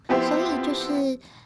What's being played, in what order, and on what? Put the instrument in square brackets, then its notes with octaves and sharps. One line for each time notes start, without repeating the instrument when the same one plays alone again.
[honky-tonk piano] F3 B3 C4 E4 G4 C5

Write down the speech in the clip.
所以就是